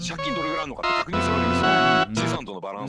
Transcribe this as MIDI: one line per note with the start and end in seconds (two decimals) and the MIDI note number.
0.18 0.63 73
0.83 1.01 65
0.83 1.01 75
0.83 1.01 76
0.83 1.01 82
0.83 1.01 84
1.13 1.62 41
1.13 1.62 59
1.13 1.62 76
1.63 2.03 52
1.63 2.03 61
1.63 2.03 66
1.63 2.03 76
1.63 2.03 78
2.17 2.36 46
2.17 2.36 52